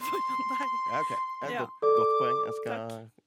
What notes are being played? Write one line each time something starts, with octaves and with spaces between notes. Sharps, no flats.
C6
A4 D5 D6